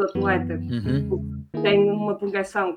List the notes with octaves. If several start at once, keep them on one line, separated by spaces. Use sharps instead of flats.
F#2 E3 B3
E2 C#3 G#3
D#3 A#3 E4 G#4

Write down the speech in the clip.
atletas, uhum. tem uma projeção